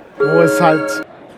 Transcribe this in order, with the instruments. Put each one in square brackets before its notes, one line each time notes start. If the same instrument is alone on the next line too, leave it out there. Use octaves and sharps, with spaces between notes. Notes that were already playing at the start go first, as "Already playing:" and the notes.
[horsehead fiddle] D#4 C#5 [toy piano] G#4 [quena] F6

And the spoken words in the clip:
wo es halt